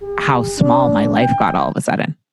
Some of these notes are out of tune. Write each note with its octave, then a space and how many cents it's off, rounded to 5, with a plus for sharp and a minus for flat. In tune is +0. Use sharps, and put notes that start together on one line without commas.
G4 +45
D4 -25
G5 +25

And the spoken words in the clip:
how small my life got all of a sudden